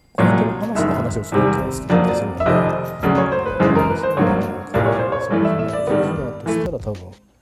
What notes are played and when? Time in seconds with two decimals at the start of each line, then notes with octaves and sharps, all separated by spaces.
0.18 C2 A#2 F#3 C#5
0.75 F#1 F#2 D#3 G#3 E5
1.32 E2 C3 D#3 G3
1.90 F2 D3 F#3 A#3 D5
2.09 D5
2.40 E5
2.46 F1 F2 C3 D#3 D#5
3.03 D2 C#3 F#3 D5
3.18 C#5
3.32 C5
3.46 B4
3.60 G#1 F#2 C#3 E3 G#3 C5
3.75 A#4
3.90 B4
4.03 C5
4.17 G#1 G2 D3 F#3 A#3 C#5
4.74 C2 A#2 G3 A#3 D5
4.86 C#5
4.99 C5
5.12 C#5
5.31 G2 E3 A3 D5
5.45 E5
5.59 E5
5.73 D5
5.87 G2 D#3 G3 B3 D5
6.46 E3 A3